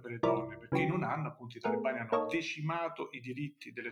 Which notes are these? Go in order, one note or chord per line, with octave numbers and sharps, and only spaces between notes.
C2 F3 E4 A#4 D5
C#3 E3 F#3 G4
A3 B3 G#4 A#4
A#3 D#4 A4 C#5 D#5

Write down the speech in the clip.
per le donne, perché in un anno appunto i talebani hanno decimato i diritti delle